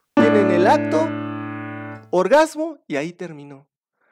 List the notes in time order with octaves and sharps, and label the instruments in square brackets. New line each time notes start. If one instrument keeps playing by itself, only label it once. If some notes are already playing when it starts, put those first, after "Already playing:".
[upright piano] A2 D4